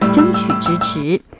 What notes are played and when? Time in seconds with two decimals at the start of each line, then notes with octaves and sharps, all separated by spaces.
0.01 A2 G3 E6
0.18 E6
0.34 E6
0.50 E6
0.66 E6
0.81 E6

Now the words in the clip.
争取支持。